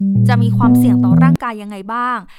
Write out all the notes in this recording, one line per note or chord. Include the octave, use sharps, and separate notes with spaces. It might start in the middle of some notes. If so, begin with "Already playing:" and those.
Already playing: G3
A#2
B3
E3